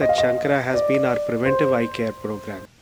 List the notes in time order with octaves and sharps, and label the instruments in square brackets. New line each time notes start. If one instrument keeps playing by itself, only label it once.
[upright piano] D#5
F5
D#5
D5
C5